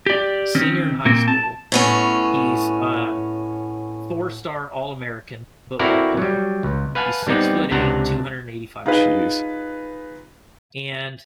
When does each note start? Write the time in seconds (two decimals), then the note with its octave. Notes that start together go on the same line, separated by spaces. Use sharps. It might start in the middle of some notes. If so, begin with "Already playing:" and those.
0.06 G4 D5
0.55 D#3 C4 C#4
1.05 A#2 A#3 C4
1.28 A5
1.72 A2 B3 C#4
5.79 C4 E4 F#4 A4 A#4 D5
6.17 F#3 G3
6.63 C#2
6.95 B4 F5 F#5 G#5 A5
7.27 G3 B3 C4 D#4 D5
7.71 C#2 C3 D4 F#5 A#5
8.86 D#4 F4 G#4 B4